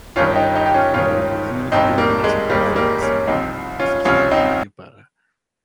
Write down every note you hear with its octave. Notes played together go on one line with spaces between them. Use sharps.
G1 G2 D#3 C#4 F4
D#4 G4
D#4 G4
G4
C#4 F4
G1 G2 D#3 C#4 F4
G1 G2 D#3 C4 D#4
G3 A#3
G#3
G1 G2 D#3 G3 A#3
G#3
G3 A#3
A#3 C#4
C2 C3 F3 C4 D#4
C#4 F4
C2 C3 F3 C#4 F4
C4 D#4